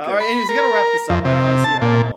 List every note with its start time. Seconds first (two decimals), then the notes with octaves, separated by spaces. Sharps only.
0.20 B5
0.49 A#4
1.10 F2
1.25 C3
1.64 A5
1.82 A#2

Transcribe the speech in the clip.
all right. Anyways, we gotta wrap this up. I honestly, I don't know.